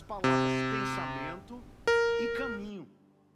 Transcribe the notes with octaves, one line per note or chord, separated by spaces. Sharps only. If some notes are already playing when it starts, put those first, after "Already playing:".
C3
A#4